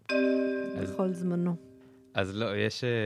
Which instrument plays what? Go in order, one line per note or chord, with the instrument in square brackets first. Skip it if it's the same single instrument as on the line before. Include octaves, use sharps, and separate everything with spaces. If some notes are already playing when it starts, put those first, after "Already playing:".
[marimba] C4 G4 D5 D#5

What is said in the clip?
אז- בכל זמנו? אז לא, יש אה,